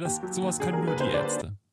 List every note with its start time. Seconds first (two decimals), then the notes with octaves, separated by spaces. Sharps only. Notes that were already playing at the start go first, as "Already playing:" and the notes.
0.05 D#2 G4
0.23 F#3
0.42 D#2
0.60 D3 G#4
0.73 A#4
0.77 F#3
0.87 B4
0.96 D#2 C5
1.14 D3 D5